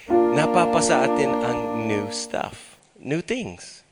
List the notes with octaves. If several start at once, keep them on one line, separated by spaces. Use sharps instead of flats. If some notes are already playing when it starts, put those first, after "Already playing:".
A#3 D4 F4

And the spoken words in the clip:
napapasa atin ang new stuff, new things.